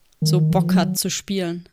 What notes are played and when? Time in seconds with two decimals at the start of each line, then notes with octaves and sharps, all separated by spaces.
0.22 D#3
0.50 F3
0.69 F#3